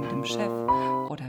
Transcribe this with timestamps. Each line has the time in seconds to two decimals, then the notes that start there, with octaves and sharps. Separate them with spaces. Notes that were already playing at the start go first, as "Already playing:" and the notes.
Already playing: A#2 C6
0.29 A#2
0.68 C3 B5